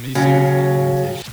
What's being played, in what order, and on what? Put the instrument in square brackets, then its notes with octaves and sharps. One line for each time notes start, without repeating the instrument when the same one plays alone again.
[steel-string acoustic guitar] D#2 C#3 F#3